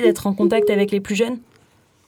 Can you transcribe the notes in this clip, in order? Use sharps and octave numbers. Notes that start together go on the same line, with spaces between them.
F4
F4
G#4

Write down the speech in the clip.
d'être en contact avec les plus jeunes?